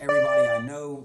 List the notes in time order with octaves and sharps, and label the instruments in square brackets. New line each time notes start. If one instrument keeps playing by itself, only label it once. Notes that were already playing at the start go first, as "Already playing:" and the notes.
[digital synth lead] D5